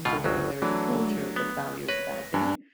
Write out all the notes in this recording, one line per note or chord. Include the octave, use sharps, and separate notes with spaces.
C#2 B2 F4
G1 D2 F#3
E3 F#3 A3 D4
B3
B4 C#5 A#6
G2 D4 G#5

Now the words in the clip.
still have a very big culture that failure is a bad thing.